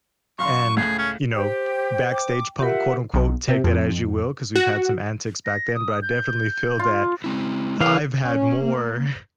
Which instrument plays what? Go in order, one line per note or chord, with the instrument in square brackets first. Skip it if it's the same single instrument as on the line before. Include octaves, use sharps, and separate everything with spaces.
[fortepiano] F#2 F5 C6 [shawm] C#6
[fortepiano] C#2 A2 [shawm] G#4
[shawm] C#4
[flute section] G4 G5 [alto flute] C5
[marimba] G5 [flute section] D6
[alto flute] F4 [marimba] G4 A#4 [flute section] E5 F#5
[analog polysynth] B1
C3
F2
F#4
[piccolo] A#6
D#6
G6
[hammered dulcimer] F4
[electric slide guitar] G#3 C4 E4
[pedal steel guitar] E3 F5 [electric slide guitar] G#4 A#4 C#5
[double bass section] C#4
A#3